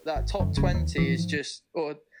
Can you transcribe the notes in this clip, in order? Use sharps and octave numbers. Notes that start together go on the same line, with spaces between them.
G#1
F#2 D3 E3
D1 G2 C#3
D#2 E3
G#2 E3 F3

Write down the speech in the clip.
That top 20 is just, or